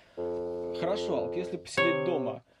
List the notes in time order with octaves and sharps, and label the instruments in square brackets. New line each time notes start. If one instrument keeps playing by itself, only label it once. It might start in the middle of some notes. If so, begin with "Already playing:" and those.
[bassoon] F2
[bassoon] C3 [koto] C#5